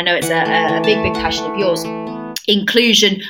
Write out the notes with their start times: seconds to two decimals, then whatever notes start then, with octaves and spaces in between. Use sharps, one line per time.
0.22 E3 F#5
0.45 A3
0.68 E3
0.84 A5
0.91 A3
1.14 E3 F#5
1.37 A3
1.61 E3
1.84 A3
2.07 B3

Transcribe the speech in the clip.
know it's a a big big passion of yours, inclusion,